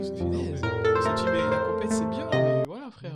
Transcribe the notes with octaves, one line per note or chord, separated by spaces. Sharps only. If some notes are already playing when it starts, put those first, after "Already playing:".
Already playing: F2 C3 G3
F2
A2 A#4
A4
C5
A3 A#4
C5
A#4
A2 C5
A3
C3 D#5